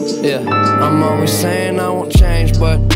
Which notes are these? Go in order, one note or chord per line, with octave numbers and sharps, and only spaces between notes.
G#2 A5 E6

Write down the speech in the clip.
yeah. I'm always saying I won't change, but